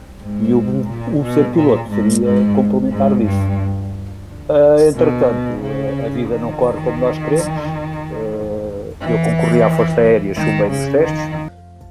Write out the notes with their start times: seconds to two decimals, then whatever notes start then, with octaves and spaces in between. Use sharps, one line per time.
0.20 G#2
0.88 A#2
1.21 B2
1.56 A#2
1.89 G#2
2.23 G#2
2.91 G#2
3.24 G2
4.95 B2
5.61 C#3
6.30 D#3
9.01 E3
10.36 D#3
10.69 C#3
11.03 D#3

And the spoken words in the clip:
E o, o ser piloto seria complementar disso. Uh, entretanto, a, a, vida não corre como nós queremos. Uh, eu concorri à Força Aérea, chumbei nos testes,